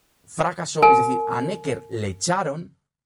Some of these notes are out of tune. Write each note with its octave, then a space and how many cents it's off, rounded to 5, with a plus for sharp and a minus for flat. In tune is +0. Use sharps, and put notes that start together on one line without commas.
A#4 -30 G#5 +40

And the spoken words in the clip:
fracasó, es decir, a Necker le echaron